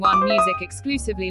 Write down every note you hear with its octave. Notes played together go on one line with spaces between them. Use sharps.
D#6
D6
C5
E5
D#6